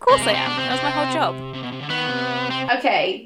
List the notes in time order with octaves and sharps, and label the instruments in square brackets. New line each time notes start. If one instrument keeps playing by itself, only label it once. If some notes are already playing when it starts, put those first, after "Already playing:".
[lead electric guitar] C3 [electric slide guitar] G#3
[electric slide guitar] A#3
[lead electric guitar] C3
[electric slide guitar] C4
[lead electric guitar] B2 [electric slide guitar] D4
[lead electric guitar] C3 [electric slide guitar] C4
[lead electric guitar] B2
[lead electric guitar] C3 [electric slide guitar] C4
[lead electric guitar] C3
B2
C3
D3
[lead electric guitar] D#3 [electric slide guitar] B3
[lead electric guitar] C3
[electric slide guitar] C4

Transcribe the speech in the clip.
course I am. That was my whole job. Okay,